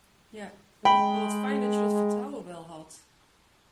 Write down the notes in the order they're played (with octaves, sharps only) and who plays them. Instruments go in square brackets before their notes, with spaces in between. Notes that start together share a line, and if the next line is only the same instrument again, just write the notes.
[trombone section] G#3 [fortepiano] G5 B5